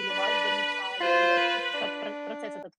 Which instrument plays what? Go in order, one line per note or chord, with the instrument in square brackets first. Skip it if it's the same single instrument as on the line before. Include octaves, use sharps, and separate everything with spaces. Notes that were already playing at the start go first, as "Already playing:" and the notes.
Already playing: [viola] B4
[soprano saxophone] D4
[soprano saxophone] F4 [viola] C5
[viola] B4
[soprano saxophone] D4